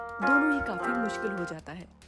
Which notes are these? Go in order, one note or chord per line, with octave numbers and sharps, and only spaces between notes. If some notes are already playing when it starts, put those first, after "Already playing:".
Already playing: A#3
C#4 F4 A#4
F3 C4 G4